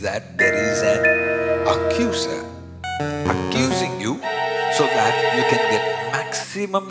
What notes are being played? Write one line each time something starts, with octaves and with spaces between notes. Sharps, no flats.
A#2 E4 D#5 A6 A#6 C7
A6 D#7
F#5
D3
F#2
C3
F#3
A4 A#4 E5 F#5 G5 A#5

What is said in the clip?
that there is an accuser accusing you so that you can get maximum